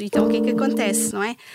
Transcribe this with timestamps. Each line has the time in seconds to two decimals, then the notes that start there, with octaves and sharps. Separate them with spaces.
0.13 A3 D4 A#4